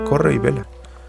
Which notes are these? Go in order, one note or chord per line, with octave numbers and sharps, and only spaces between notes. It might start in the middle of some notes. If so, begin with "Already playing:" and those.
Already playing: A3
G3